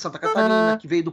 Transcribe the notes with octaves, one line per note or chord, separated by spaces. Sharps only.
A4
A3
A3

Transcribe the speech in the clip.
Santa Catarina, que veio do